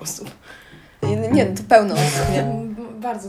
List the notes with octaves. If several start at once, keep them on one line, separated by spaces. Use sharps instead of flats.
G#2 C#3
G2 A#2 G3
D3
C#3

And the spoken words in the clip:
osób. Nie, no to pełno osób, nie? Bardzo